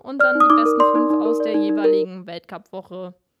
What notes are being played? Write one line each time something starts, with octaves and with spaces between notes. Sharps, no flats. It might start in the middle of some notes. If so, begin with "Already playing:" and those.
D5 F6
D#4
D#6
D#4 D6
A#4
D5 C6
D#4
D#4
A#4
D5
D#4
D#4
A#4